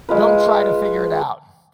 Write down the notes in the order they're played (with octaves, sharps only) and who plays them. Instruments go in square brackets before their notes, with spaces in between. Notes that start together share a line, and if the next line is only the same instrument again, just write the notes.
[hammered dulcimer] G#3 F4 B4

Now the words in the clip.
Don't try to figure it out.